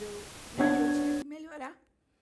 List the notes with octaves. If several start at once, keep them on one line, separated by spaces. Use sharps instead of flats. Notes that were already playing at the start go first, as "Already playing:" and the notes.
B3 D4 C#5 F#5 G#6